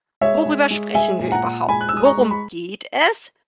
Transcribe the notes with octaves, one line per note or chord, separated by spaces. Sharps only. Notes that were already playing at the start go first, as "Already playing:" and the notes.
G#3 C#5 E5
G#3
G#3
G#3 E5 G#5
A#2
F#5 A#5
A#2
G#3 G#5 B5
F#6
E6
G#3 D#6
A#5 C#6
G#3
B5